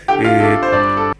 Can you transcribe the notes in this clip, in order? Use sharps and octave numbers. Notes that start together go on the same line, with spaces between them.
D3 G4 G5
F4 F5
A3 D4 A4
C5
G2 D4 D5
A4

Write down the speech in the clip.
¿Qué